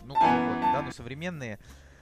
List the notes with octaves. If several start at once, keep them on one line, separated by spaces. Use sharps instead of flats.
A5
F#2 E3 B3 G#5
A5